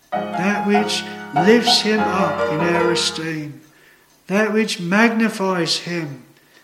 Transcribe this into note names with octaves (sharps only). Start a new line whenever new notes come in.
G#2 F3 G#3 D#5 F#5
F5 G#5
F5 G#5
G#2 F3 G#3 F#5 A#5
G#2 F3 G#3 F#5 A#5
F#5 A#5
F#2 F3 G#3 F5 G#5
D5 F5
A#4 D5
F#2 F3 G#3 B4
B4
A#4